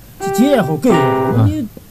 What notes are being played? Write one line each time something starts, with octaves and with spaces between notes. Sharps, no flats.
G4
C3 G4 G#4 B4 A#5